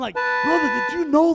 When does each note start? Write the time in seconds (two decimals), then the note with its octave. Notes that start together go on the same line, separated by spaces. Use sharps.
0.16 B4 A5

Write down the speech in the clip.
like, brother, did you know